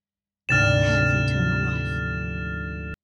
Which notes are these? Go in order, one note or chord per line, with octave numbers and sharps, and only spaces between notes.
D2 G#2 C3 F6 A6 E7
F3